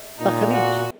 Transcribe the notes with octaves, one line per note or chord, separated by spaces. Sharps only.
A#2 D#4
F#4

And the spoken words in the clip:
takhrij